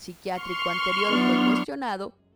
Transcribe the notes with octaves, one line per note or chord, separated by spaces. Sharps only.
C6 C#6 F6
F#3 B3 D4 E4